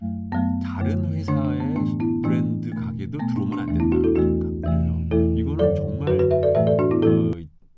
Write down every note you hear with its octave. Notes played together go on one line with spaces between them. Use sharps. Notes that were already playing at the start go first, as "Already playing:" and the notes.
Already playing: F#2 F#3 A3
F#2 F#3 A3 B3
F#2 D3 A3
F#2 D3 A3 D4
D4
B3
A2 E3 A3 D4
B3 E4
A2 E3 A3 D4
B2 A3
B2 A3 B3
D4
D4
E2 E3 A3 D4
B3 E4
D4 F#4
E4 A4
E2 E3 A3 D4 F#4
E2 E3 A3
E2 E3 A3 E4 A4
F#2 D3 F#3 A4 D5
F#2 D3 F#3 F#4 B4
F#4 B4
B4 E5
A4 D5
A2 E3 A3 B4 E5
A4 D5
D4 F#4
B3 E4
A2 E3 A3 E4 A4